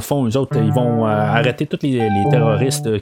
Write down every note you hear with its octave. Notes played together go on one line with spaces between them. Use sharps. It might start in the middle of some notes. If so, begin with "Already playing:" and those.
D3
G5
D3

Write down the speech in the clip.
fond, eux autres, ils vont arrêter tous les, terroristes